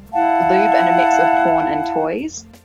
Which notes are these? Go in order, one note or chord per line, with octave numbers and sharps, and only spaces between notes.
E4 F5 F#5 A5